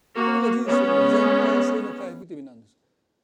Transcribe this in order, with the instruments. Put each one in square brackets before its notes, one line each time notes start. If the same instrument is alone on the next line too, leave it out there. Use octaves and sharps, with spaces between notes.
[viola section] A#3 F#4
[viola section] G#3 B3 C#4 [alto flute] C#5